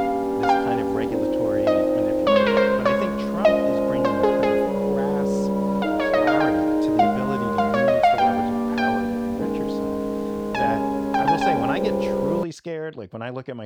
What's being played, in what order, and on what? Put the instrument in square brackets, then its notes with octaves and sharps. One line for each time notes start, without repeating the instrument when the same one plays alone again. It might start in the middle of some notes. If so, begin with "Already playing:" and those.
Already playing: [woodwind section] G2 G3 A#3 C#4 [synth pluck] F5
[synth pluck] F5
G5
[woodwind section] A#2 F3 C4 D#4
[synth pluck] D#5
[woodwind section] C#2 C#3 G#3 [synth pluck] C#5
[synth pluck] C5
A#4
C5
C#5
[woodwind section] A#2 F3 G#3 C#4 [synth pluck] D#5
[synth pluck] C5
G#4
G#4
[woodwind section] C#2 C#3 G3
[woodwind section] A#2 G#3 D#4 [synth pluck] F5
[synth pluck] C#5
D#5
F5
G5
[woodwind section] D#2 D#3 G#3 [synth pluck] F5
[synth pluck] F5
C#5
D#5
F5
[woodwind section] G2 G3 A#3 [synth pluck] G5
[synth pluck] G5
[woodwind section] G#2 D#3 G#3 C#4
[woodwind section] D#2 C#3 G#3 C#4 [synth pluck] G#5
[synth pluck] G5
G#5
G5
[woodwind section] C#2 C3 G3